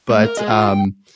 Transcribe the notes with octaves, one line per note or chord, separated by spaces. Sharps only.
A3
A#4
G#4 D#5
F4
G5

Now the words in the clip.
But um,